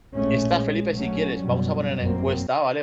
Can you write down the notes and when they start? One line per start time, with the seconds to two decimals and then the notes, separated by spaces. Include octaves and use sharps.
0.13 A#1 A2 G#3 A3 C#4
0.47 G#3
0.93 A#1 F#3 A3 C#4
1.39 F#2 B2 F#3 G3
1.99 A1 F#2 A#3 C4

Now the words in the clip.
esta, Felipe, si quieres, vamos a poner una encuesta, ¿vale?